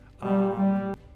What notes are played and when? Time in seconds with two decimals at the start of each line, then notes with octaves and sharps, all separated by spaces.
0.23 G3
0.55 G3